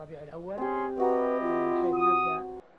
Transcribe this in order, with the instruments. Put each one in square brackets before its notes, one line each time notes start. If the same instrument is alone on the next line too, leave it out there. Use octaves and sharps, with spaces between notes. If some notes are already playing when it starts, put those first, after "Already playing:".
[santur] C4 G4 [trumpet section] C#4 G#4 C6
[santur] C4 F#4 A#5 [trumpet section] E4 G4 D#5 [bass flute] B4
[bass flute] F4
[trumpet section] D#6